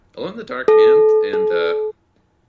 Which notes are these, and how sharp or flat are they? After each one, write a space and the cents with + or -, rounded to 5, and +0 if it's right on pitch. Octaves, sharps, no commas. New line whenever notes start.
A4 -25
A4 -40